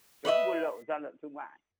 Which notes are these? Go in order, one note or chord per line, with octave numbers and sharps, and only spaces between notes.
B4 C#5 D#5 E5